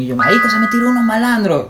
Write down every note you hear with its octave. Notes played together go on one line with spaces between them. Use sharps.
D#6 F#6 G#6 B6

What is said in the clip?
Y yo, marico, se metieron unos malandros.